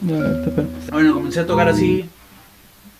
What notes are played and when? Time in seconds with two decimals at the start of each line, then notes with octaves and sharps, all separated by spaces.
0.19 E2 B3 C#5 F6
1.08 F4
1.48 E2 A#2 G#3 F#4 G#4 A#5
1.70 E3 F3 G#3 A#3 D#4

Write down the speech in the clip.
Ya, te espero. Bueno, comencé a tocar así.